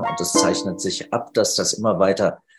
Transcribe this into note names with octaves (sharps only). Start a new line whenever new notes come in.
F5 A#5 C#6
D4 E4 B4 C6